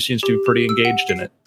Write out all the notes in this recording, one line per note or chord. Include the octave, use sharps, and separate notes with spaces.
F7
G4
G4
E6
F#5
C7